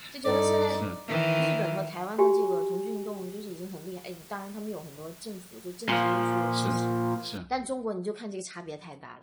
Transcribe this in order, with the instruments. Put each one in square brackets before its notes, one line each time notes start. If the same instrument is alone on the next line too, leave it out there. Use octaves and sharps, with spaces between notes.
[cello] G2 [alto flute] D#4 [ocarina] A4 [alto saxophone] D5
[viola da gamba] D#3 E3
[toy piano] F#4 G4 G#5
[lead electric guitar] A#2 F3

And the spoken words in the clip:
就觉得现在是日本和台湾的这个同居运动就是已经很厉害。哎，当然他们有很多政府就政治因素的支持，是但中国你就看这个差别太大了。